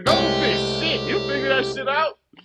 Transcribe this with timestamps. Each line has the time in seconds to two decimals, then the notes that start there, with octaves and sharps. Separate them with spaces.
0.07 C2 C3 G#3 A3 G4 C#5